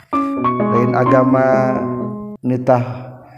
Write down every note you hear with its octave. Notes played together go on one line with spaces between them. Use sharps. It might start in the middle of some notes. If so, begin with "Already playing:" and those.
C#4 D6
B2
C#6
G#3
C#6
B2
C#4 C6
B2
G#3
B2
G#3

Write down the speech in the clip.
Lain agama nitah